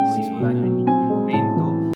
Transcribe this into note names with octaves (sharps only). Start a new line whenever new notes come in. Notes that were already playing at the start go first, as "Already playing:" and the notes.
Already playing: G#3 C#4 G5
A3
B2
F#3
C4 G#5
G#3
A2 A5
E3